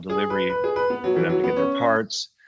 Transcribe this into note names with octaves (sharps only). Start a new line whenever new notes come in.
G#4
B4
B4
G#4
B4
B3
F#3
E3
F#3
B3
C#4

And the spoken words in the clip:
delivery for them to get their parts,